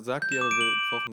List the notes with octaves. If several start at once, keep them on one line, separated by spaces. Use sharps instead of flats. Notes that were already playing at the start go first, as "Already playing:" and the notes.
G6
E7
D6
D7
F#7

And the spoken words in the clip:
sag die, aber wir brauchen